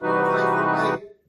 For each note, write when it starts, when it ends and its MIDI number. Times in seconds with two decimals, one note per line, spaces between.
0.03 0.94 48
0.03 0.94 52
0.03 0.94 55
0.03 0.94 63
0.03 0.94 66
0.03 0.94 71